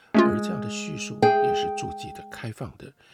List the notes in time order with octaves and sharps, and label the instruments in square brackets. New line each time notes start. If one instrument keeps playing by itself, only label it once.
[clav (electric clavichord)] G#3 [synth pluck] A3 C#4 F4
[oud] G#4 [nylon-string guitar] G5